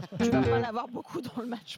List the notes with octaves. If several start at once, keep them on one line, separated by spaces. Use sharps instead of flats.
A#3
C3 C4
A#2 A#3